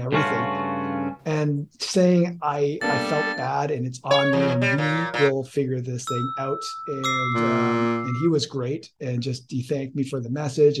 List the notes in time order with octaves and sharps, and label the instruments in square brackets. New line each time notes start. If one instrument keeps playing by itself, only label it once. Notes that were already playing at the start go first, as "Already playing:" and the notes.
[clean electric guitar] G2 C#3 A3 C#4 F4 F#4
[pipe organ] G3 A4 [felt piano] A#3 B3 D4 [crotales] A6
[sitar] C#5
E2
G3
A#2
A#2
[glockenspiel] E6
D6 E6 C7
[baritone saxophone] A#2